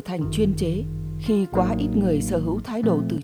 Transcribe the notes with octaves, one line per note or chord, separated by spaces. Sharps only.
G1 F#2 D#3
A1 A2 F#3 A#3 D#4
A#2 F3 A3 C4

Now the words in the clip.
thành chuyên chế khi quá ít người sở hữu thái độ tự